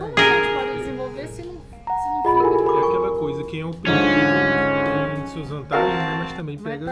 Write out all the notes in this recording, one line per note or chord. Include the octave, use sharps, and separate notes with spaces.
G#4 A#4
F#5 A#5
F4 G#4 D#5 B5
E4 G4 A4 A#4 G#5
A#4 B5 D6
G#5 C#6
G#2 D3 F3 C#4
C4 F#4 A#4 F5 A5